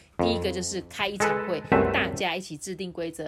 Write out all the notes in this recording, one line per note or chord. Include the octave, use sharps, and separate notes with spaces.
F2
G#3 A4 B4
C2 F#2 A3 C4 B4 E5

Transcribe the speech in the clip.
第一个就是开一场会，大家一起制定规则。